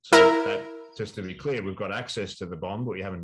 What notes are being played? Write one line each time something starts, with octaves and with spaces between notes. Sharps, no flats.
E4 A#4